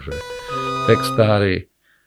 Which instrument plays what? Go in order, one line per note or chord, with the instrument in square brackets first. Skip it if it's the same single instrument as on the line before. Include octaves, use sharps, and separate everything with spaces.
[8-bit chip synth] B4
[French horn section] C3 [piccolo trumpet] D#6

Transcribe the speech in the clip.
že textári,